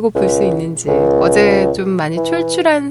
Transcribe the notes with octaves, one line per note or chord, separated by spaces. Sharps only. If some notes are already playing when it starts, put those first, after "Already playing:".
C#2
C#2
E3